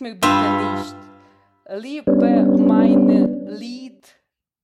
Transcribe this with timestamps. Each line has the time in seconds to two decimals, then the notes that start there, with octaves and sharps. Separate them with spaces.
0.23 G2 F4 B4 E5
2.07 G3 B3 C#4 D4